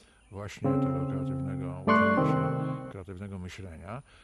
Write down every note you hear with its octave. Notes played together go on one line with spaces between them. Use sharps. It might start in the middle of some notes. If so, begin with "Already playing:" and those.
C#3 C4
G2 A3 D5 C6 C#6 F#6
C3 D#3 C4